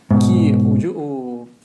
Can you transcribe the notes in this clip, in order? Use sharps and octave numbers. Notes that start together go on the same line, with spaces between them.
G#2 B2